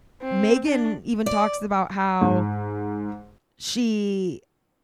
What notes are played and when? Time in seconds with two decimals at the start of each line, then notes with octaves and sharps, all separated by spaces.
0.22 C4
0.67 D4
1.26 D5
2.21 G#2